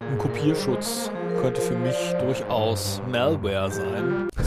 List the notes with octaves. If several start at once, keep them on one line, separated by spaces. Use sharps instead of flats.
A#2 G#4
G#2
A#2 A#4
D3
C5
D#3
G3 C5
G#3
A#3
A#3
G#3
F3 G#4
A#4
C5
C5
D5
C5
G#2
A#2
G#2
G#2
G2
G2
F2
G2
G#2 G4
A#2 G4
F3 F4
G3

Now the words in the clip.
ein Kopierschutz könnte für mich durchaus Malware sein.